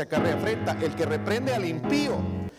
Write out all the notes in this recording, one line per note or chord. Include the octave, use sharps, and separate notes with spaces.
G#1 F#2 A#2 E3 G#3
G#2
G#2
B2
C#2 C#3 E3 G#3
F#2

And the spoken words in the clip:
acarrea frente. El que reprende al impío